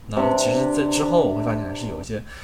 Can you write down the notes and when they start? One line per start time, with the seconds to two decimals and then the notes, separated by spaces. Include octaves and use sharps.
0.17 C3 D4